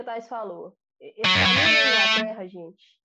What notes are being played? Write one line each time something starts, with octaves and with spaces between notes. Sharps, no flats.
F#3
F#2
F#3
G2
A3